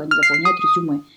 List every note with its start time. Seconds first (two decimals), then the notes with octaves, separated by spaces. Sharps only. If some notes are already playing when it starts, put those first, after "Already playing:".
0.11 F6
0.23 C7
0.34 C7
0.45 D#6